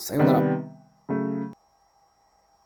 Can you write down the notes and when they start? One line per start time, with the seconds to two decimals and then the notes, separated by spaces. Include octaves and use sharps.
0.19 C3 D#3 G3 B3
1.09 C#3 F#3 A3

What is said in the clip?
さようなら。